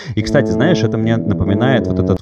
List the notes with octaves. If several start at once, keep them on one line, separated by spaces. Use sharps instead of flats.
A2
E2
A2
F#2